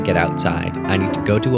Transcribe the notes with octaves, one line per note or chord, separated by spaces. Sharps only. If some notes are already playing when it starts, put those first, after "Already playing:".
Already playing: D3 A3
F3
F2
F2
F2
G4
F4
F2 E4
D4
D2 C#4
D2
E4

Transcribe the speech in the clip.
get outside. I need to go to